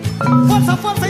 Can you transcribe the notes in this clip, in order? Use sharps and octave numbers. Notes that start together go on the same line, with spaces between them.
C#3
B3
C3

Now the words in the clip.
¡Fuerza, fuerza!